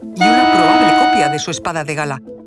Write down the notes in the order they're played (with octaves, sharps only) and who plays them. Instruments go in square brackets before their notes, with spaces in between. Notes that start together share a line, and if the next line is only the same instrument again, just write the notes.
[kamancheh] D#4 E4 [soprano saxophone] F#5